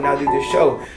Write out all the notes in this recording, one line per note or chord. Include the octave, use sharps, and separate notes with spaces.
B5
A5
B5